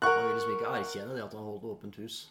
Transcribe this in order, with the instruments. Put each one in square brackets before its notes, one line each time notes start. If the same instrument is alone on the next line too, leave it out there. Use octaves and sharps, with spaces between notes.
[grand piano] A#4 F#5 C#6 F#6